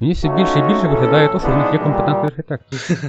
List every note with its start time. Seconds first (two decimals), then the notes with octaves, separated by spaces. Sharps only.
0.23 A3 C#4 D#4 F4 F#4
0.85 A1 C#4 A4
1.42 E3 F3 G#3 B3 D4 D#4
1.80 A#2 G3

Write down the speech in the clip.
Мені все більше і більше виглядає то, що в них є компетентний архітектор.